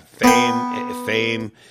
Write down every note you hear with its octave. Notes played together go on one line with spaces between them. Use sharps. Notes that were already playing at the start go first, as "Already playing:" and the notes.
B3 G5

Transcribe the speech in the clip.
Fame, eh, fame